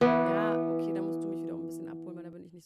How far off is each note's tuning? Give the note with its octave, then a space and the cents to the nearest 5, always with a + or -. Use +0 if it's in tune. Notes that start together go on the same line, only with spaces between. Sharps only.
E3 +0 B3 -15